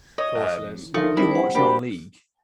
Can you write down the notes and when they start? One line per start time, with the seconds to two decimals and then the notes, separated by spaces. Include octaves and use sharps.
0.18 C#5 D#5
0.94 D3 F3 A3 D#4 F4 A#4
1.17 G3 C4 D4 E4
1.31 C5 F#5
1.55 A#3 D4 F#4 G4 C5 B5